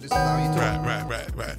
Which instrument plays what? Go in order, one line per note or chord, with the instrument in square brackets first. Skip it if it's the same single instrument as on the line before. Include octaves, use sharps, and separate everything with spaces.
[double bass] D#3 [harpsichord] B3 [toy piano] C#5 G5